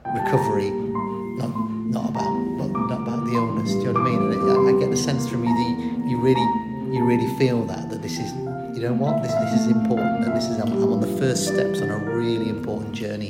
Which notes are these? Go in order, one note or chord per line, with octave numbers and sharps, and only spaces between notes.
A#2 G5
G3 A5
A#2 A#5
G3
A#3
A2
G3 C6
A#3
F3
A2
A3 C6
F3
A3
A3
G3 A#5
E2
F3
G2
A3 D6
A#2
A#3
F3
E3 C6
A2
G2
E3
E3 D6
G2
F2
G3
C3 C6
C3
E2
A#3
A#3
F3
E2 A#5
E2
A#3
E2
D3
E2
A3 A#5
A3
C3
C3
E2 A5
G3
C3
A#3
E3
E3
E3
E2
F3 G5
C3
C3 F5
A#3
A#2
A3
E3 E5
A2
E5
A2 F5
A3
A3
F2
A#2 F5
A#3
A#2 E5
A#2
A#3
G3
G2
F3
E3
G2
G3 D5
E3
D3
D3
F3 A#4
A#2
E2 A#4
E2
A2
A#3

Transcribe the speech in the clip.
recovery, not not about but not about the illness. Do you know what I mean? And it, I, I get the sense from you that you, really you really feel that that this is you know what this this is important and this is I'm, I'm on the first steps on a really important journey